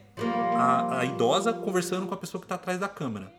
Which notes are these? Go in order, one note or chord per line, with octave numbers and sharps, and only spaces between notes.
F3 G3 A#3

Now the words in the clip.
a, a idosa conversando com a pessoa que está atrás da câmera.